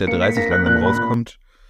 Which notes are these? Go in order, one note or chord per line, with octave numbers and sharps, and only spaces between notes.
A#3 C#7
B6
A#3 A#6
F#6
A#2 F#6
B5
A#2